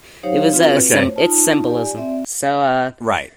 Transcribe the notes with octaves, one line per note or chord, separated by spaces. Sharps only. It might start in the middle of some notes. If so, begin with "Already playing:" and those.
F#3 D#4 G4 C5 C#5 F5
C4 F4 F#4 B4
A3 C5 C#5
D#4 F4 A5
G4 D5 G#5
C4 D5 E5